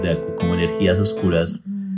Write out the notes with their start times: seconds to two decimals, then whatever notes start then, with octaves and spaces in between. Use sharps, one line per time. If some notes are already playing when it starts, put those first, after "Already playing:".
Already playing: C3 E3 A3
0.40 A3
1.16 C3 E3